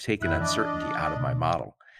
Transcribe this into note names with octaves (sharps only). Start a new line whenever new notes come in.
F2 A2 E4 E5 F#6
E3 D4 D5 D#5
B2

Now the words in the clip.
taken uncertainty out of my model.